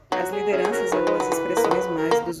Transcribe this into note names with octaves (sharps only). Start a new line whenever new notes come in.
F#3 B3 D#4 F#4
G#4
C#4 E4 G#4
F#3
C#4 F#4 A#4
D#3 E4 G#4 B4
G#3
F#3
E3
A#3
G#3
F#3 B4
A#4
A#3